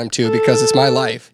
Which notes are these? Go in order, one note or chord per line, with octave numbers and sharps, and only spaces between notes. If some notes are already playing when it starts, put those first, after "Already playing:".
A4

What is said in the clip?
them to because it's my life.